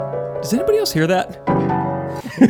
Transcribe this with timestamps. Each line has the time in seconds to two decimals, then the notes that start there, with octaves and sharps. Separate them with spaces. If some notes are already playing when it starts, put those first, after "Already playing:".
Already playing: C#3 G3 C#5 D5 E5
0.13 B4 D5
0.35 B4 D5
0.57 C#5 E5
1.47 F#2 C#3 E3 G3 B3 G5 B5
1.69 F#5 A5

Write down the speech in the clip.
does anybody else hear that?